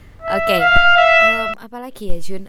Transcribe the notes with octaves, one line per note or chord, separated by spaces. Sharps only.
E5
F5
E5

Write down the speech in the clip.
Oke. Em, apalagi ya Jun?